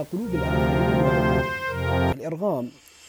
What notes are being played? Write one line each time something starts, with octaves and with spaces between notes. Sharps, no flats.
D2 C3 F3 A#4
C5
F2 C3 F3 A#4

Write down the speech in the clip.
قلوب الآخرين وعقولهم. الإرغام